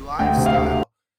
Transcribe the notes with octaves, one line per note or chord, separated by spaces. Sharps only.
D2 G5
C3
F5
D2